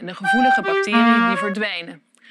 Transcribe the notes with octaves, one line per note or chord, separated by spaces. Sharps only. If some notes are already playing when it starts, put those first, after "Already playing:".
G5
G4
A#3
C#5